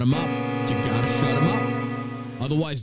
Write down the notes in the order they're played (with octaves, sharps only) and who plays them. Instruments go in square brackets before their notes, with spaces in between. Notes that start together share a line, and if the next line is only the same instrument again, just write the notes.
[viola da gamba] A#2 C#3 B3